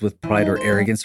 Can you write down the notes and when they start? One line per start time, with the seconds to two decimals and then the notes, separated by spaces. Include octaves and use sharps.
0.24 E3
0.38 D#4
0.56 C5
0.72 G3